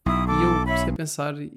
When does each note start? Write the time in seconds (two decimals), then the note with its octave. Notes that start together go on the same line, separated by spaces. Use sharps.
0.06 B1 E4 D#6
0.27 A4 D6
0.67 C#5 E5 B5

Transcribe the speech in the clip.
e eu comecei a pensar